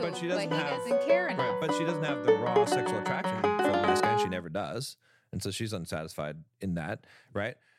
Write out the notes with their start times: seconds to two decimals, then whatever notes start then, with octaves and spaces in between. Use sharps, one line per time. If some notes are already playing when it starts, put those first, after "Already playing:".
Already playing: F3
0.13 B3
0.31 D4
0.51 F3 B4
0.71 F3 B4
0.90 B3 C#5
1.09 F#3 C#5
1.29 F#3
1.39 B4
1.50 F#3
1.69 D4 B4
1.88 F#3
2.08 D4
2.28 F#3 A4
2.46 F#3
2.56 G#4
2.66 D4
2.72 F#4
2.86 F#3
3.06 F#3
3.24 F#3
3.44 G#3 G#4
3.59 F#4
3.64 D4
3.73 F4
3.84 G#3 F#4
4.03 G#3 G#4